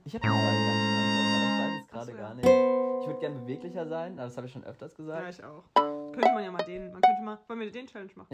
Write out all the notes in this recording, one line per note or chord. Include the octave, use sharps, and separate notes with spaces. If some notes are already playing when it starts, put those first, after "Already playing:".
A2 G#3 C#4 C5 A#5
B3 C5
D3 B5
E5 F#5
D#5
F#5